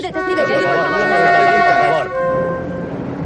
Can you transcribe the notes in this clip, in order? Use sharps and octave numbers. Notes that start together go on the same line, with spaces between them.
F#4
F5
C5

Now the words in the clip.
Detective Kelly, por favor, meta más.